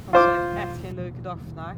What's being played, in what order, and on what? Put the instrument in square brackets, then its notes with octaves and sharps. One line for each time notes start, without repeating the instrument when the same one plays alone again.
[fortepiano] F4 C5 D6